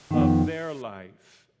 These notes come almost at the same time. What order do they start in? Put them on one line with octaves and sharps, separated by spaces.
D#3 B3 F3 F2